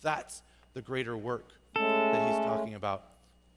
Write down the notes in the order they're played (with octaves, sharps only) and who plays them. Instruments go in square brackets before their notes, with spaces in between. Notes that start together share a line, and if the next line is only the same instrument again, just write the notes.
[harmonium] G#3 A3 C#4 [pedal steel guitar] A4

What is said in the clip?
That's the greater work that he's talking about.